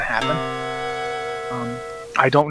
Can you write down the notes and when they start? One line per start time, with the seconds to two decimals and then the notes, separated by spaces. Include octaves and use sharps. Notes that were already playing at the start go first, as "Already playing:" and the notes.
0.21 C3 A#4 E5 F#5 G#6